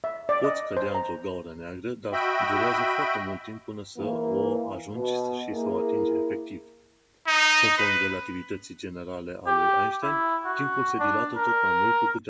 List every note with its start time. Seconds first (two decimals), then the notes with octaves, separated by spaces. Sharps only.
0.04 E5
0.29 D5
0.44 D#5
0.77 C5
0.95 A#5
2.12 F#4 D#5 E5 G5 B5
3.98 E3 A#3
4.95 B2
5.51 A#3 E4 G#4
7.27 D#4
7.78 B4
9.47 G4
10.03 E4
10.45 F#4
11.00 D4
11.37 A#4